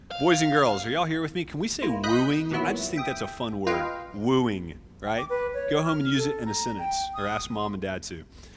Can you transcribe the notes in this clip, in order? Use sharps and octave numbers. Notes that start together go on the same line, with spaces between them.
F5
A#3 E4 F4
D#5 B5 D#6 F#6 G6 B6
A#2 D#3 E3 F#3 B3 E4
E5 G5 D#6
F4 B4 D#5 F5 G5
G5
D6
B4
C#5
F6
A4
A#5
G5
D#6
C6